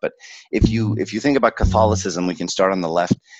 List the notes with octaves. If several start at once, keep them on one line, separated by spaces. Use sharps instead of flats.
A2
F#2